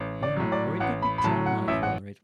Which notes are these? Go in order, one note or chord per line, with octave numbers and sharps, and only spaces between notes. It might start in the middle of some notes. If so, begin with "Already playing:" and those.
Already playing: A1
D5
A2 F#3
D5
A1 F#5
B5
B5
A2 F#3 A5
F#5
A1 E5
F#5